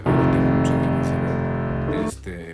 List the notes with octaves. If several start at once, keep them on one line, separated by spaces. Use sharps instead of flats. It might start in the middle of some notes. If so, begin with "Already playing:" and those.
F1 F2 D#3
D#3 A3 D4